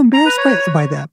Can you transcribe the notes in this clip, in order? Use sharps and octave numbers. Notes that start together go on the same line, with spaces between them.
A#5
B4
C#5